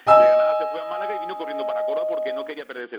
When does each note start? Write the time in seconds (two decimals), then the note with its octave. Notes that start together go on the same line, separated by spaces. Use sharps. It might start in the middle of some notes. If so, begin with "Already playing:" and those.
0.07 D#5 G#5 E6